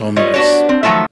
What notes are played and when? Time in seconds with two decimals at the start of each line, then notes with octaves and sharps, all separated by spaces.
0.16 G3 F4 B4 C#5 D#5
0.34 B3 D4 F#4 G4 C#5
0.69 C4
0.83 D#3 F3 F#3 A3 F4 E5